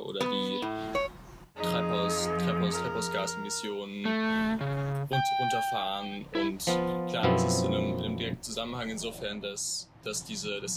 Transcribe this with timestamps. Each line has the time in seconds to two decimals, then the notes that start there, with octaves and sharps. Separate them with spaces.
0.20 B3
0.62 A2
0.95 C#5
1.57 F2 F3 D#4 G#4
2.72 A#4
4.05 A3
4.61 C#3
5.13 G5
6.35 E4
6.67 F3 B3 F4
7.23 F#2 B2 F3 B3 C4 E4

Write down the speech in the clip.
oder die Treibhaus, Treibhaus, Treibhausgasemissionen rund, runterfahren. Und klar, das ist in einem, in einem direkten Zusammenhang insofern, dass, dass, diese, dass